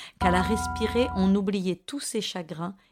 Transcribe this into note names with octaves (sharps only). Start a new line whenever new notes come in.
B1 E2 F#5 B5 F6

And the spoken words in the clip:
qu'à la respirer on oubliait tous ses chagrins